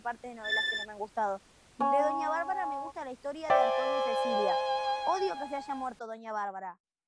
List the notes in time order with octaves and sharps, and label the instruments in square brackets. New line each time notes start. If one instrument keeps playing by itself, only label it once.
[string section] A6
[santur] C#4
[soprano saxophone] C5 [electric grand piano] D5 E5 [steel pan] G5 [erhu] G#5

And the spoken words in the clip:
partes de novelas que no me han gustado. De Doña Bárbara me gusta la historia de Antonio y Cecilia. Odio que se haya muerto Doña Bárbara